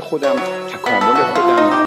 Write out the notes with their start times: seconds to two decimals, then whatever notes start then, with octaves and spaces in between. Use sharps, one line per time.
0.23 C#5
0.37 F#3
0.86 B3
1.01 A4
1.15 F#4
1.35 F4
1.57 D#4
1.71 G4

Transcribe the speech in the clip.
خودم تکامل خودم